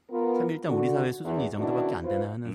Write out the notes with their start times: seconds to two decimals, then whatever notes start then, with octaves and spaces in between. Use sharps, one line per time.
0.10 B3 F4 A#4
0.66 D3 F#4
1.24 E2
1.58 B2 D#3 C#4 D4 E4 F#4
2.03 F4 B4 C5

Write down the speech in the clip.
참 일단 우리 사회 수준이 이 정도밖에 안 되나 하는 음.